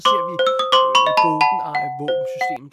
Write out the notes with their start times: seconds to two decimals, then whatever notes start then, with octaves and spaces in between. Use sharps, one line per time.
0.05 C5 C6 D6
0.39 C5
0.47 E6
0.59 D#6
0.72 C5 C6 D6
0.95 B5 C#6
1.07 D#5
1.17 A5 B5
1.41 F#5 A5 B5
1.75 F#5
2.08 C5
2.41 F#5